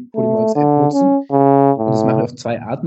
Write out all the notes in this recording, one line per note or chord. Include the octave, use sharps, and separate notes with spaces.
A3
D3
C#4
C#3
A2